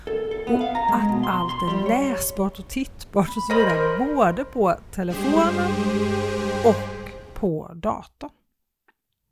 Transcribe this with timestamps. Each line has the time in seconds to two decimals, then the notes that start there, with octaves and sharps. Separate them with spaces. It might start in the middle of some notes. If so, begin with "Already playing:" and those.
0.07 A4
0.31 A4
0.47 B3
0.61 F5
0.75 A#5
0.88 G#3
1.09 B2
1.23 C6
1.49 C6
1.68 G3
1.86 C#5
3.27 B5
3.50 A#4 C5 D#5 B5
3.70 A#4
5.10 G2 G#3 G4 G#4 C5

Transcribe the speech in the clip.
Och att allt är läsbart och tittbart och så vidare både på telefonen och på datorn.